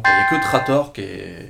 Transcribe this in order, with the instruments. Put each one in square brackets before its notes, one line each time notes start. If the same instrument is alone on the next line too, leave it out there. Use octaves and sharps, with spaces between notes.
[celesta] G5 C6 G6 A6 C7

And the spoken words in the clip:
Quoi. Il n'y a que Trator qui,